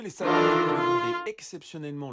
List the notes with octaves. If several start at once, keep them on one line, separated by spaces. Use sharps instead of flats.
D#3 E3 D4 F4 A4 A#4
F4